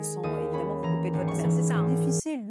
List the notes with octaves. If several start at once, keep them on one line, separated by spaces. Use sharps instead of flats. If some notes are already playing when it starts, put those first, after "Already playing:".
Already playing: D#3 G#3
D#2 D#6
C#4 B5
E3 A#5
G#1
C#6
E3
G#1